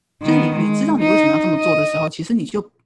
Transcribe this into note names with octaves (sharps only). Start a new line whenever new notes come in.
D#3 B3
G#3
D#4
D#5